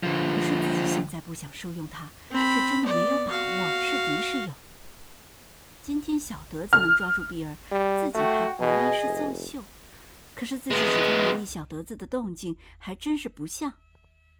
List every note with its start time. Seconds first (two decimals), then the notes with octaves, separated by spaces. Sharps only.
0.03 D3 F3
2.31 C4 B5
2.84 B3 D5
3.31 F#4 F5
6.73 F6
7.71 G3
8.15 A3 F#4 G5
8.60 B2 G#4 D#5
9.04 F1
10.71 G#3 B3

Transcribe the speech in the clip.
不是自己现在不想收用他，是真的没有把握，是敌是友。今天小德子能抓住碧儿，自己还怀疑是作秀，可是自己几番留意小德子的动静，还真是不像。